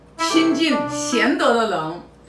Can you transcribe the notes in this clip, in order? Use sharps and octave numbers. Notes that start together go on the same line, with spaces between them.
E4
C3 E3 A3 G4
E4
D4
D4
E4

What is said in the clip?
亲近贤德的人，